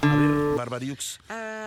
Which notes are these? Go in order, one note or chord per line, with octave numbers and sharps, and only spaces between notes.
D3